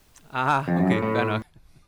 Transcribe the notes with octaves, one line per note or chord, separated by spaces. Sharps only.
F2
F#2
A2
A2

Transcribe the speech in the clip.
Ah, okay, fair nok.